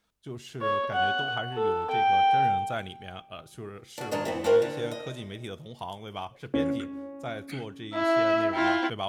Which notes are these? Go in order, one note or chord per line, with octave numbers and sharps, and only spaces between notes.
C#5
F#5
A4
G5
D4 F#4
G#2 D#3 F#3 D4 D#5
E3 B3 C4
D4 E4 F#4 G4 A#4 C5
D3
D#5
C#4
E4 E5
E4 F4 G5